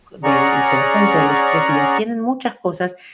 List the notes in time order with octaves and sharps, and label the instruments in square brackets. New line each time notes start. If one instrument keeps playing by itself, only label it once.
[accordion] C#4 G#4 D5 F#5 A#5 C#6